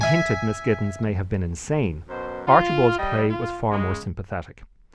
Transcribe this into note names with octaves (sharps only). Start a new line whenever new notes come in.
E5 G#5
F#2 B2 C5
F4
G3 D#5
F4
C#3 G#3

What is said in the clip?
hinted Miss Giddens may have been insane, Archibald's play was far more sympathetic.